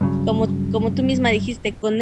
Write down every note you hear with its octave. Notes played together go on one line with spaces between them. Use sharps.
G2 C#3 F#3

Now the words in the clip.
como, como tú misma dijiste, con